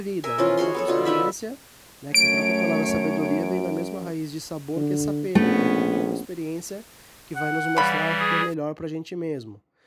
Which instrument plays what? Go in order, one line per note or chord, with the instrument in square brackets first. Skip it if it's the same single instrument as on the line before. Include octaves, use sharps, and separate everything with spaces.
[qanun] A#4 E5 G#5
E3 F3 C#4 F4
F#4 G#4 C#5 C6
B3 A4 C#5
B2 D3 F4
B3 F4 E5 B5
[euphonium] F#2 [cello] A3 C#5 [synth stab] D7
[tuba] D3
[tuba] A#1 [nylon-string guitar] A3 [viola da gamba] B3 C#4
[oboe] F#5
[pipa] C#3 B5 [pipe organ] E3 G3
[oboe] G#4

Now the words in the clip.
vida, né? a própria experiência, né? que a própria palavra sabedoria vem da mesma raiz de sabor que é sapere. Né? Então, a própria experiência que vai nos mostrar o que é melhor para a gente mesmo.